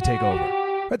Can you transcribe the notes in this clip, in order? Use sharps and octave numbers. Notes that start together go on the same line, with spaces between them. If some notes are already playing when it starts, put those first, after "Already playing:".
Already playing: F#4
G4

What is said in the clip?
take over? Right?